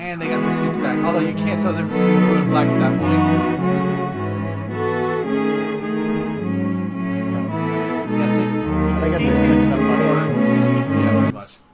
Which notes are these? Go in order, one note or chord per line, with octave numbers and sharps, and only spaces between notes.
E3 G#3 B3 F#4
D#3 G#3 B3
G#2 E3 G#3
D#3 F#3 B3 D#4 A4
B2 F#3 A3 C#4 E4
F#2 E3 B3 D#4 F#4
C#3 F#3 A3 C#4 F#4
G#2 E3 G#3 C#4
E3 B3 F#4 A4
D#3 A3 C#4 G#4
E2 D#3 A3 D#4 G#4
G#2 F#3 C#4
A2 F#3 A3 C#4
E3 B3 E4 A4
B2 G#3 D#4 A4
D#2 D#3 F#3
D#2 C#3 G#3 B3 D#4
D#3 A3 C#4 G#4
B2 A3 C#4
G#2 D#3 A3 C#4